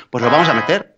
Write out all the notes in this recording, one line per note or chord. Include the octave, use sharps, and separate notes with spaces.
C5 D#5 E5 F#5 G#5 B5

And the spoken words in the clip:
Pues lo vamos a meter.